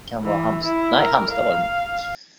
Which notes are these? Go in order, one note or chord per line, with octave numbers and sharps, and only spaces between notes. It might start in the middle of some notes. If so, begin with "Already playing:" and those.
E3
E4
A#4
F5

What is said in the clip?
Kan vara Hamst Nej, Halmstad var det nog.